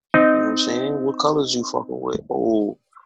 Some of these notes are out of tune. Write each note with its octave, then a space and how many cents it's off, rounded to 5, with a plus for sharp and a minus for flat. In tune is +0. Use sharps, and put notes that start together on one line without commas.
C4 -25 D#4 +0 D#5 -5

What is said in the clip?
You know what I'm saying? What colors you fucking with? Oh,